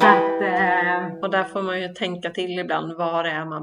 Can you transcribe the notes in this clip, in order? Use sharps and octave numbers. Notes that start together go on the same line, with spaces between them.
E3 G#3 G4 B5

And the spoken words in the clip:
Så att, eh, och där får man ju tänka till ibland vad det är man